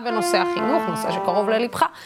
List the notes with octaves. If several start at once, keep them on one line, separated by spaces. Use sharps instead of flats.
F4
A3
G3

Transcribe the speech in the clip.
בנושא החינוך, נושא שקרוב ללבך.